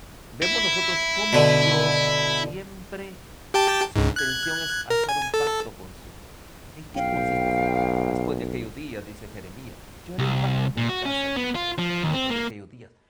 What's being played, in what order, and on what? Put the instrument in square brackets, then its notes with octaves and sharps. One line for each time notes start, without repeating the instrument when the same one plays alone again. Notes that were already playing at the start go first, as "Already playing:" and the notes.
[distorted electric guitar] E4
[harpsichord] B2 D3
[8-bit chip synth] G4 G5 A5
C#2 G#2
F#6 G#6
A#4
G#5
A4
[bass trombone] B1 [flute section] F5 G5
[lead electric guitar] C2
A#2
F#4
C#4
B3
F4
F3
D#2
C4
A#3